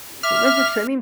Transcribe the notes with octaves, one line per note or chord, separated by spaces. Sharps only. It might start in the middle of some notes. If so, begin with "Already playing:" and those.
E5 D6 F6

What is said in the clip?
שבמשך שנים